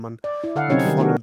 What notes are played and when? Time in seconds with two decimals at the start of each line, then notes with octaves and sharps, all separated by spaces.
0.24 D5
0.44 E4
0.56 D3 A4 F5 F#5
0.70 C3 F#3 C4 C#4 D#4 C#5
0.85 D#3 G3
0.98 D#3 A3 B3 D4 F#4 A#4